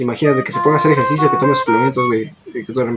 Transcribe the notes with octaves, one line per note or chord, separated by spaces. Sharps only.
D#5
F4
C5
F#4
C5
A#4
C#6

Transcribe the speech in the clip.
Imagínate que se ponga a hacer ejercicio, que tome suplementos, güey, y que todo en